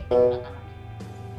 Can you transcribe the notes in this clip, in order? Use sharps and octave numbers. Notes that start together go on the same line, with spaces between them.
B2